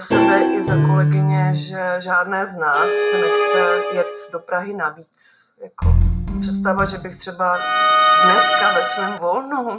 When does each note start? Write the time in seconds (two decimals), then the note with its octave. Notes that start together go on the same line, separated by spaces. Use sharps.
0.10 C4 E4 F#4 C5 G5 A5
0.68 D3
2.74 G#4 D5
5.82 E1
6.01 F3
6.27 G3
6.79 C#3
7.58 D#5 F#5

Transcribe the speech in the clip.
sebe i za kolegyně, že žádné z nás se nechce jet do Prahy navíc. Jako představa, že bych třeba dneska ve svém volnu